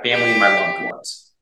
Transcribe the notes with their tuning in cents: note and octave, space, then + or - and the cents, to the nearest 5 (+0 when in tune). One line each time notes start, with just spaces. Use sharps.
G4 +15